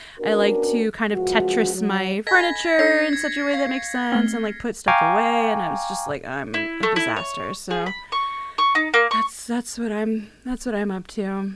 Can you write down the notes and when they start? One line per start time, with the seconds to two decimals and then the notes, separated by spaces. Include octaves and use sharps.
0.19 B3 C#4 D4 F#4 A#4
1.13 C#2 F#2 F3 G#3 F#4
1.75 F#3
2.27 A4 D#5 G#5 B5 G#6 A#6 B6
2.79 D4 A4 C#5 A#6 C7 C#7
3.13 G#6
3.51 F5 C#6
4.12 A3 C4 F6 G7
4.88 F5 G5 G#5 A#5 C#6 D6
6.54 E4
6.83 A3
6.96 E4
7.16 C#5
7.71 G#4
7.86 B5
8.12 C#6
8.58 C#6
8.75 D#4
8.94 A#3
9.11 C#6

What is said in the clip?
I like to kind of Tetris my furniture in such a way that makes sense and like put stuff away and I was just like I'm a disaster. So that's that's what I'm that's what I'm up to.